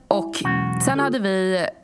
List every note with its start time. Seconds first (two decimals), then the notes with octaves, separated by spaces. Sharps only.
0.11 E4 E5 G#5
0.44 B1 E2 G#3 C#4 F#4
0.82 D3
0.95 F4 G4 A4